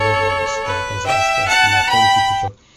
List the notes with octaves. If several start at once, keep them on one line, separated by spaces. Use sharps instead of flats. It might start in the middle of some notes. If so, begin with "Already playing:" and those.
Already playing: A4 C#5
B4
E5 G5
F#5 A5
G5 B5